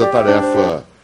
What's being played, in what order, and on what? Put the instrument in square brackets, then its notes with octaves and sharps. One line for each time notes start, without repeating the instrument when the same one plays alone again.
[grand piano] G4 [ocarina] D5
[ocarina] E5
[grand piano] D4 [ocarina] D5
[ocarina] C5
[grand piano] G4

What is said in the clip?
a tarefa?